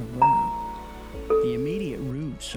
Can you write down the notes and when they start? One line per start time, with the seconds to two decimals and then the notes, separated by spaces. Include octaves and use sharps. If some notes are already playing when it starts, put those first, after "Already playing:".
0.22 A#5
1.30 A4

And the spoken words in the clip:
a verb. The immediate roots